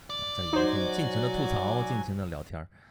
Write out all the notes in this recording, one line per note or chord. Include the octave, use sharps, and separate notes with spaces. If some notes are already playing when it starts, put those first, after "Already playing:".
D5
F#3 D#4 F#4 C5 G#5